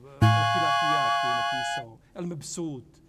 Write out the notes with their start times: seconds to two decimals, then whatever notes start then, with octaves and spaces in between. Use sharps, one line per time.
0.22 A2 F5 G#5 C#6 F#6